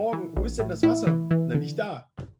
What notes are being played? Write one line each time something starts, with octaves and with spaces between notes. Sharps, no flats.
E3
A#1
A2
A2 E4
E3
E3
D3